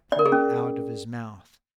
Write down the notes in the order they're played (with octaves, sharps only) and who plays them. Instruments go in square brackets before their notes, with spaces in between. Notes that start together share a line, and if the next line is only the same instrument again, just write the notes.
[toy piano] D5
A#4
G#4
C#4